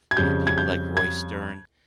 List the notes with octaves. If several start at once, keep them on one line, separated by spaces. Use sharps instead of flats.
G#6
F2 C#3 G3 G6
G#6
G6
G#6